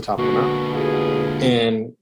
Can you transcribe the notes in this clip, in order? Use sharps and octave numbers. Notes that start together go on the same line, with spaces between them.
B2 D3 A#3 F#4
A1 F4 G#4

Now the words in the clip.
top of the mountain. And